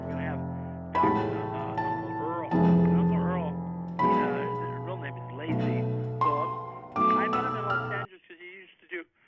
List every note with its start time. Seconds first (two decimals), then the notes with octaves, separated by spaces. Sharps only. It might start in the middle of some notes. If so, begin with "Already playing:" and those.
Already playing: F1 F2 C3
0.95 B5
1.03 A1 A2 E3 G#3 A5
1.77 A5
2.51 F1 F2 E3 G#3 A5
3.99 B1 B2 G#3 B5
5.48 B1 B2 A3
6.21 C6
6.96 B1 B2 A3 D6
7.33 E6
7.70 F6